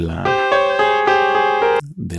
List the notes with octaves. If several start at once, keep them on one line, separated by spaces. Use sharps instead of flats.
G4 C5
C#5
G#4
G4 C5
G#4
A#4